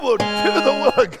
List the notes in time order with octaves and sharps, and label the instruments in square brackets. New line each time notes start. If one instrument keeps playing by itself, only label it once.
[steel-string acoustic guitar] G#3 [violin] G#5 F6